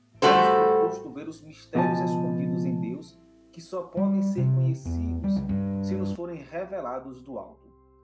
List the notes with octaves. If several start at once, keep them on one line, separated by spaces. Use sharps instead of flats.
G3 A3 F#4 A4 C5
C#2 B2 F3 G#5 A5
G3
C3
E2
G3
C#2
G2